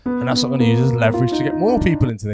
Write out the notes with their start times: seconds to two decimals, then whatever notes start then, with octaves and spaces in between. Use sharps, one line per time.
0.06 B3
0.33 B3
0.60 A#3
1.14 F4
1.32 D#4
1.50 D#4
1.68 D4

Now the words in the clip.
And that's what I'm going to use as leverage to get more people into the